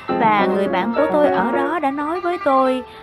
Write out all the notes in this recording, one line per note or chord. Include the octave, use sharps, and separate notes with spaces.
F3 G#3 C4
D#3
F#3 C4 D#4 F#4
G#3
C#4 F4
A#3
D#4 A#4 C#5
F#3
C#4 F#4
A#3
F4 A#4 C#5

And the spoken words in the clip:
Và người bạn của tôi ở đó đã nói với tôi